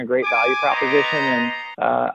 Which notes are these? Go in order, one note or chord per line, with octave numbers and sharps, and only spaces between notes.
G#5 D6
B3 C5 D#5 A#5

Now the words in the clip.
a great value proposition and uh,